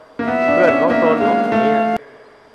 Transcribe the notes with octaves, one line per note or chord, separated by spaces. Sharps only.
A#3
B3 E5
D4
C#4
A#3 E5
G#3 F5
A3 F5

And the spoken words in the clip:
เพื่อนของตนบอกอย่างนี้